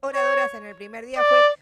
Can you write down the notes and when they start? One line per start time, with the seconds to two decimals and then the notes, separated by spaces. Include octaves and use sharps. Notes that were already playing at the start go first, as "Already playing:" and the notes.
0.14 C#5
1.17 D5